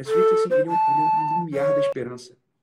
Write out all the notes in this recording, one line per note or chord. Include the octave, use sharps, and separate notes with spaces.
A4
C5
A5
C#5